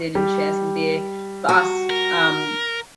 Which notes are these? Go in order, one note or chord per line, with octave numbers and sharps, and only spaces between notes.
G3
F#4
A#4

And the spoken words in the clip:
in and share some beer. For us, um,